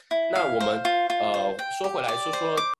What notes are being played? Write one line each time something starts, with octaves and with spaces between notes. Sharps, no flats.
E4
F5
C5
F4
F4
C5
G5
G4
D5
C5
D6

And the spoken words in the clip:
那我们呃说回来说说。